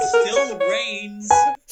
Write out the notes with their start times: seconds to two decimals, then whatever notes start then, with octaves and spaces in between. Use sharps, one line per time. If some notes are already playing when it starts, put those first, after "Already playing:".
Already playing: F#5
0.14 A#4
0.36 C#5
0.60 C#5
1.31 B4 G#5